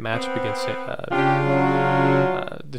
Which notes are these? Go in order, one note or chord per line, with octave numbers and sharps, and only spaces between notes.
B3 C4
C#3 C#4 D4 F4 G4
F#3